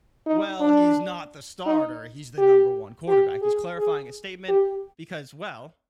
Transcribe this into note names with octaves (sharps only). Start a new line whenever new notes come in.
D#4
D4
D#4
G4
G4
G#4
G#4
G4